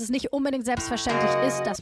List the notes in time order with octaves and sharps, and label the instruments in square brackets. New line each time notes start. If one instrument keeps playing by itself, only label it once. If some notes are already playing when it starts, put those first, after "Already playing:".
[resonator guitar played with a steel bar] A2
[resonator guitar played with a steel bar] F#2 C#3 A#3 [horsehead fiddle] F#4 D#5